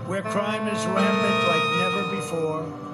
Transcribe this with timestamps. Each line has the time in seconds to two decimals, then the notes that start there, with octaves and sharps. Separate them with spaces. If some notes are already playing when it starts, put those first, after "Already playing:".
0.25 A3
0.97 G3 A#4 D#6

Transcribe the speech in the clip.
Where crime is rampant like never before,